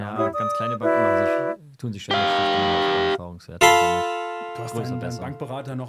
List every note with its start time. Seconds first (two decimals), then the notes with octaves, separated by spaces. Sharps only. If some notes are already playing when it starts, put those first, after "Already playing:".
0.17 E4 G4 C#5 D#6
0.34 D5 D#6
0.82 E4 F#4 B4 D5
2.11 G4 F5
3.61 F4 A4 B5 C6